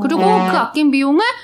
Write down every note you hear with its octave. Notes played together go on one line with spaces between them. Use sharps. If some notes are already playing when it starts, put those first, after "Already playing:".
F#3